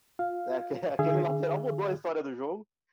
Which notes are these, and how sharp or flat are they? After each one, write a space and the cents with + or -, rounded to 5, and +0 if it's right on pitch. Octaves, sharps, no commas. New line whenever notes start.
F4 +20 F5 +0
D3 +35 G#4 +0 E5 +45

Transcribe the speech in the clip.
Né? Aquele lateral mudou a história do jogo.